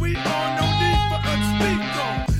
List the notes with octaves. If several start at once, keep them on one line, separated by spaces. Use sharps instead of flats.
C3
G#4
G#3
C3